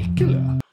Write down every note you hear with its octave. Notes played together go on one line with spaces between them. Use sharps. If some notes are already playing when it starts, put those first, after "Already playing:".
Already playing: F2
C3